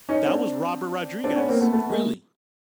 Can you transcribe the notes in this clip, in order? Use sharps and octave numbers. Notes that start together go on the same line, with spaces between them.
C#4 D#4
C4 D4
C4 D4
B3 C#4
A#3 C4
A3 B3
A3 B3
G#3 A#3